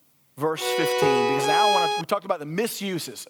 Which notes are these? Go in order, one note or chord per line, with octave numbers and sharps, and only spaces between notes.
F#4 B4
G#4
G#5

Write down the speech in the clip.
verse 15 because now I want to. We talked about the misuses.